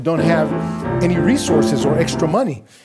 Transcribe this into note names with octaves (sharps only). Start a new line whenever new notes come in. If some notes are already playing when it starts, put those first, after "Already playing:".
A2 E3 A3 C4 E4
E2 E3 A3
C2 A#2 G3
G2 F3 A3 C4
A2 F3 A3 E4 G4
C2 C3 E3 A3 C4
C3 E3 A#3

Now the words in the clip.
don't have any resources or extra money.